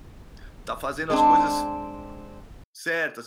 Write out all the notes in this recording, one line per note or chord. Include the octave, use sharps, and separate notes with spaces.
G#3 C4 D4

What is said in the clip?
está fazendo as coisas certas.